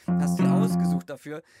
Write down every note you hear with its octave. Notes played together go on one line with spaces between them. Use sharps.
F2
C#3 F#3
F2